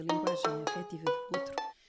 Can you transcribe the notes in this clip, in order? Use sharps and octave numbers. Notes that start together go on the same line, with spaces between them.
D#4
C5
A3
G#4
B4
C#4
A5